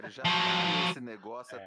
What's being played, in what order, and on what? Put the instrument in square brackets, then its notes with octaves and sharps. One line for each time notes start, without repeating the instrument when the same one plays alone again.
[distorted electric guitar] F3 F#3